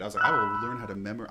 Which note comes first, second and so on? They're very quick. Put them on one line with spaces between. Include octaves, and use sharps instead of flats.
E6 F#6 B5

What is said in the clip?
I was like, I will learn how to memorize.